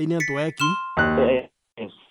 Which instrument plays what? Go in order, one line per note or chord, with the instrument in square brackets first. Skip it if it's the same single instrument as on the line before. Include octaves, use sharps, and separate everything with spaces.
[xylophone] A6 B6 C#7
C6 F6 E7
[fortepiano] D#2 F#6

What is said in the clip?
inetwork? Eh